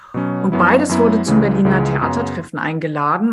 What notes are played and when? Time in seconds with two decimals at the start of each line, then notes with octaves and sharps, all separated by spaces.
0.14 B2 F#3 C#4
0.52 F#2 F#3 B3 E4
0.89 F#2 F#3 B3 E4
1.26 C#2 C#3 E3 G#3
1.65 C#2 C#3 E3 G#3
2.02 F#2 C#3 F#3 B3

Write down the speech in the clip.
Und beides wurde zum Berliner Theatertreffen eingeladen.